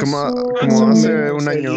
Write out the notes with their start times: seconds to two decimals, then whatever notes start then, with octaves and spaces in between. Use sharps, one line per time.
0.25 B3
0.64 A3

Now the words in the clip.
Como, como hace un año.